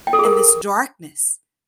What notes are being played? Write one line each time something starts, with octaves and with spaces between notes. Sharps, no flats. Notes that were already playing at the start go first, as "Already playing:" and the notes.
G5
A4
G#4
A#4